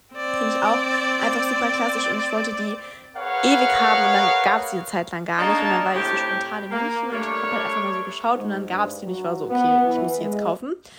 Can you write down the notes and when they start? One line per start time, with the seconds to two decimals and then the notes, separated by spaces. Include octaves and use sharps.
0.13 C4 D5
3.16 G#4 A#4 B4 C#5 F5 F#5
5.38 A#3 D4 D#4 G#4 C#5 A5
5.93 A2 C3 G4 G5
6.70 A#3
7.10 G3 A3 D4 A#4 C#5
8.34 G#2
8.70 G2
9.05 F#3
9.49 B3
9.84 E3
10.18 G#3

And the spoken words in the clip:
Finde ich auch einfach super klassisch und ich wollte die ewig haben und dann gab es die eine Zeit lang gar nicht. Und dann war ich so spontan in München und habe halt einfach mal so geschaut und dann gab es die und ich war so, okay, ich muss die jetzt kaufen.